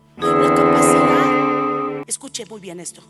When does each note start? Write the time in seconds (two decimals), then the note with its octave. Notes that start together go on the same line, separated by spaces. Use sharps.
0.22 E2 D3 C4 G#4 D#6 E6